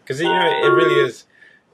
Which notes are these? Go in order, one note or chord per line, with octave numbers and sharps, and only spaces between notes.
G4 D#5 G5 A#5 F#6 F7
F4 F#4 A4 D#5 C#6 F6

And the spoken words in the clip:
because you know it really is.